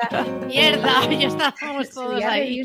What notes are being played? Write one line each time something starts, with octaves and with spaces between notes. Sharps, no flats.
G#2 F#3 C#4
C4
C4
D#2 D#3 F#3 C#4
A#4
G#2 D#3 F#3 G#4
F#4